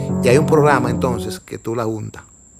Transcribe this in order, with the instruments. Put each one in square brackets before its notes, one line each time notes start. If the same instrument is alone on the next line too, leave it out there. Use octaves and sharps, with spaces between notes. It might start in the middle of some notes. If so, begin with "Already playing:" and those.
Already playing: [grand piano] F#1
F#2
F#1
D3
G1
F2
F#3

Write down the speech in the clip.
Y hay un programa entonces que tú la juntas.